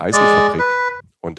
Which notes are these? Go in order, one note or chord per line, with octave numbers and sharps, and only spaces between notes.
G#3 D5
B4